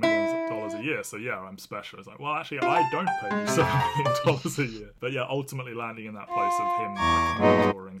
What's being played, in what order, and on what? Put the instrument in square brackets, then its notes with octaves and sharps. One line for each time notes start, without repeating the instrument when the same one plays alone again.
[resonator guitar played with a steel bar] E4
[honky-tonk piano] F4
A5
G5
G#3
C3
F2
A#5
D5
[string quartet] F4
E2 A#5 C#6 D6 G#6
G2 A#2 F#3 G#3 B3 D#4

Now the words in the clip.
million dollars a year, so yeah, I'm special." It's like, "Well, actually, I don't pay you seven million dollars a year." But yeah, ultimately landing in that place of him like mentoring